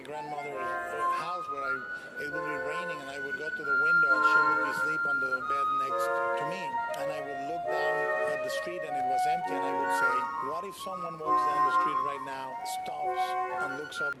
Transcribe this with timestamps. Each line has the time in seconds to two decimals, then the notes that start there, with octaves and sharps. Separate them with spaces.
0.11 A5
0.24 F#5
0.36 F5
0.50 F4 C5 D#5
0.94 C6
1.12 C#6
1.16 D#6
1.39 D#6
1.51 D#6
1.62 F6
1.73 F#6
2.29 F4 A4 C5
2.73 F#6
3.62 F6
4.08 D#4 A4 C5
4.52 F6
4.62 F#6
4.74 F6
5.42 D#6
5.86 F4 A#4 C#5
6.31 A#5
6.76 F5
6.87 D#5
6.98 C#5
7.10 D#5
7.17 F#5
7.20 F5
7.66 F#4 A4 C#5 D#5
8.47 C#5
8.55 D#5
8.66 C#5
8.77 D#5
8.88 F#5
9.44 C#4 F#4 A#4 A#5
9.83 F#6
9.95 F6
10.08 D#6
10.21 C#6
10.34 C6
10.79 C#6
10.90 D#6
11.02 C#6
11.15 C#6
11.23 D#4 F#4 C5 C6
11.65 F6
11.77 D#6
11.89 C#6
12.00 C6
12.13 A#5
12.52 F5
12.58 F#5
13.02 F#4 C5
13.48 A5
13.58 F6
13.69 F#6
13.81 F#6
13.92 F6